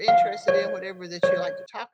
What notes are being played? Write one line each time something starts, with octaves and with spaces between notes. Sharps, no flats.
F5
C#5
C#5